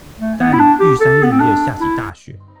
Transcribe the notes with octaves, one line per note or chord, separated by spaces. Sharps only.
A3
B3
E4
D4
G4
A4
B3
C4
D4
E4